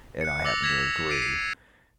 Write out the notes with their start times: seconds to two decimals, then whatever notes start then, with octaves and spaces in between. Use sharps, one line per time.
0.21 F#6 C#7
0.45 D6 E6 A6 A#6 F7
0.63 E6 G#6 A#6 B6 E7
0.79 E6
1.08 D6 A6 B6 C7 D7 D#7
1.22 C7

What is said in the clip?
and I happen to agree,